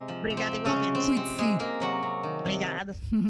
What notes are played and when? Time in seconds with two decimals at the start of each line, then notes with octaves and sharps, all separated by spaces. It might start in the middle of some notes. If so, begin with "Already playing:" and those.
Already playing: C3 G#3
0.08 F3
0.30 C3
0.37 C4
0.51 F3
0.66 C#3 C#4
0.73 G#3
0.95 G#3 C4
1.16 C3 C4
1.38 C3 G#3 G#4
1.59 G#3 A#3 A#4
1.80 C3 F#3 F#4
2.03 C3
2.23 D#3
2.46 C3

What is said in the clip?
Obrigada igualmente. Cuide de si. Obrigada.